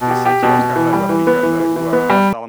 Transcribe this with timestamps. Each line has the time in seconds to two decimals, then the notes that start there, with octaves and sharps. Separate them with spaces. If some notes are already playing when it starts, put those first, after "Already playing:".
Already playing: B2
0.10 G4
0.26 G4
0.43 B2
0.59 B2
0.76 E3
0.93 G3
1.09 E3
1.27 B3
1.43 E3
1.60 E3
1.76 E3
1.93 B3
2.10 G3